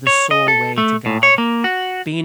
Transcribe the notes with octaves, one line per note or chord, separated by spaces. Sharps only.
C#5
D#5
A4
A3
A2
C#5
A#3
F#4